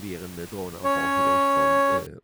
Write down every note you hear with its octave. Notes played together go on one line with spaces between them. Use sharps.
C#4 C#5